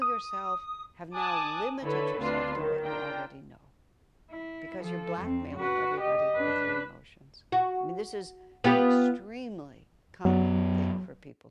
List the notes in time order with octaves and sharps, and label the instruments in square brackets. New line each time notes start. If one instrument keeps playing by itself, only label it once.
[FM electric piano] D#6
[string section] G#5 A5 D6 D#6 F#6
D3 E4 A4 B4 C#5
D2 C4 D4 F4 B4 C7
D#3 F#3
D4 F4 G5 A#5
[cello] E4
F3 A4
F2 C4
F#4 B4
G4 D#5
D4 B4
[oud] F#4
B3 F4 G4
[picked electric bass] F#2 B3 [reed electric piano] F#3